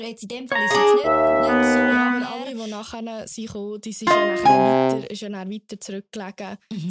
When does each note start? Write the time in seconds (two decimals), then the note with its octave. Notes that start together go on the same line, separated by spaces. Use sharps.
0.52 C#5 A#5
0.71 D4 G#4
1.04 D#2 E5
1.48 B3
4.07 F4 D#5
4.45 C3 G#5